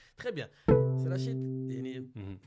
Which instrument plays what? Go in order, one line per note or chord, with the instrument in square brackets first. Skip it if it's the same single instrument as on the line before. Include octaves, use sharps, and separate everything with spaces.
[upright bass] C3 [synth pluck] A4 B4